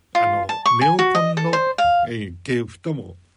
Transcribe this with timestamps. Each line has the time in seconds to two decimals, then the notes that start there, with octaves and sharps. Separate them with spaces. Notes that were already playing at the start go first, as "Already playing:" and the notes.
0.15 F4
0.49 A5
0.66 C#6
0.81 G#5
0.99 F#4
1.15 D#5
1.37 A4
1.53 C5
1.78 F5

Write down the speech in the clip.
あのネオコンの、えー、系譜とも